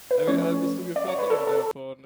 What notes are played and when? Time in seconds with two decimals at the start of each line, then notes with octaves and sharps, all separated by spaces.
0.11 B4
0.27 F3 A3 C#4 C#5
0.96 D5
1.08 C#5
1.19 B4
1.30 A4
1.47 A4